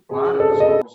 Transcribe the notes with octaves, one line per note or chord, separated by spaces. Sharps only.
C#3 G#4
A4
C#3
D#5